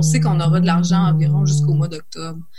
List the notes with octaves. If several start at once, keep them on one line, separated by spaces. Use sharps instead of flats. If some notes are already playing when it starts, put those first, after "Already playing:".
Already playing: D#3
D#3
F3
F3
D#3
D3